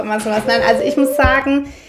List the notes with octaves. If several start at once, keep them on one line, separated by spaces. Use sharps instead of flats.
C5
D5
C5
D5